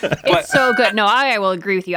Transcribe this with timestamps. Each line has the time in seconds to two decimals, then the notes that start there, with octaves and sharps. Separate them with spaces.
0.52 F#5 G6